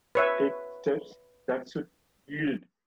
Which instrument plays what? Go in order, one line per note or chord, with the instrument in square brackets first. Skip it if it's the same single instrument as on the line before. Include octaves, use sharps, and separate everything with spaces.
[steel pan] B4 C#5 E5